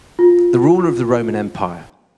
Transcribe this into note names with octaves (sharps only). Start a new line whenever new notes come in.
F4